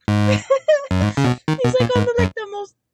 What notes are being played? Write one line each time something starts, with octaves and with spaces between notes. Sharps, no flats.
G#2
F#2
G#2
C#3
B2
D#3
B2
A#2
G#2
F#2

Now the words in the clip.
He's like on the like the most